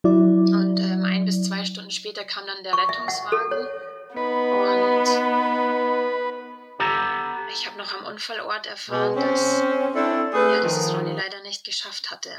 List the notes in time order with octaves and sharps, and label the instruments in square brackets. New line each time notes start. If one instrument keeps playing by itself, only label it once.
[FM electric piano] F#3 E4 D5
[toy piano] C#6
E5
F#5
A4
C#5
[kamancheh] B3 [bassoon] D#4 [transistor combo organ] B4 [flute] B5
[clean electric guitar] B3 G4 A4 A#5
[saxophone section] B2 G#3
C4 C#4
C4 D4 E4 A4
A3 G#4 B4
D#3 F3